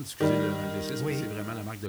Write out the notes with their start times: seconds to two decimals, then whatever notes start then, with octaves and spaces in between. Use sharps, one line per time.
0.20 D#3 G3